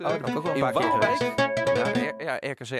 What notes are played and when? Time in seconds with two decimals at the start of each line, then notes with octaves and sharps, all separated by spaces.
0.09 G#3
0.27 B3
0.46 C#4
0.82 E4
1.02 E4
1.21 B3
1.38 C#4
1.57 E4
1.67 C#4
1.76 B3
1.85 G#3
1.95 B3